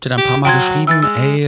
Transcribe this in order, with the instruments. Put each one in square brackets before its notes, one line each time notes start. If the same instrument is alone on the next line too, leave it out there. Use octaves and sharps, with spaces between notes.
[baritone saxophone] G4
[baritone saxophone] F#3 [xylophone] G5 C6 G#6
[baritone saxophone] E3 [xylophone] E6 A6
[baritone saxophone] G#3 [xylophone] E6